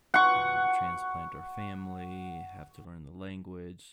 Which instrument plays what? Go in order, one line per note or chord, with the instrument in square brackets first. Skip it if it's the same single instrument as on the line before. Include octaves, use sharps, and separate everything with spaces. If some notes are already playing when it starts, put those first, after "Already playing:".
[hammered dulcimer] F#5 C#6